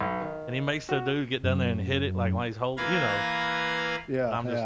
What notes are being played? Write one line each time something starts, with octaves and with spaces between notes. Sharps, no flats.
B1
D#3
F#4
F#2
E3 A#3 B4 F5 G#6 A#6